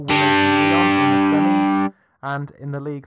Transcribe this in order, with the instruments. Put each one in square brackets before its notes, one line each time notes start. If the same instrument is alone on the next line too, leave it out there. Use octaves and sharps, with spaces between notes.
[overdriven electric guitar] G3 D4